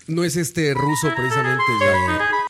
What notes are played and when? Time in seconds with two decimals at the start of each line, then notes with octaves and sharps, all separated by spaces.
0.76 B5
0.89 A#5
1.04 E4
1.15 A#5
1.31 A4
1.44 G#4
1.59 C6
1.81 C#5
1.93 B5
2.08 D#4
2.20 G#4
2.33 B5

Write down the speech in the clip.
No es este ruso precisamente de Exacto.